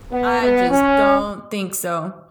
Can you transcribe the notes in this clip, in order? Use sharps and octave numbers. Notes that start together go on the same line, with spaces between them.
B3
B3
C#4